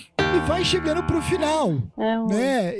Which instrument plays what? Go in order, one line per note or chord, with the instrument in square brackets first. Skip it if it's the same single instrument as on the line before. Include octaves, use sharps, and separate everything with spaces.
[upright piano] D#2 [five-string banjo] G4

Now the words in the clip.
E vai chegando pro final. É, um- né?